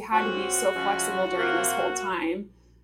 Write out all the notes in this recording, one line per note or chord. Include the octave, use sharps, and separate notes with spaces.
A#2 F#3 C4 F#4
C#3 F3 G#3 C#4
C3 F3 A#3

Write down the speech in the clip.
had to be so flexible during this whole time,